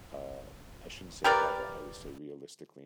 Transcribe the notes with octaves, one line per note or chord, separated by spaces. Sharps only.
G4 A#4 B4 D5